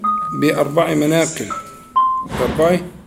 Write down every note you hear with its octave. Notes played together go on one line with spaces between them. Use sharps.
D#6
E6
C6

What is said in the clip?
بأربع مناقل. بأربع